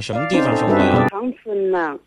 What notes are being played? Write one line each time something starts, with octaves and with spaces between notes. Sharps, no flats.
D5 F5
C4 C#4 D#4 C5
A4
G3 D4 F#4 A4 B4 E5
C4 G4
B2 B3 G#4 D5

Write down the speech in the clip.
什么地方生活呀？长春呢？